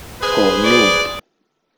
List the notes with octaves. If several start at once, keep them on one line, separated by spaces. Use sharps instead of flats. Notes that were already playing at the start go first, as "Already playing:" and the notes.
G#4 B4 C5
D5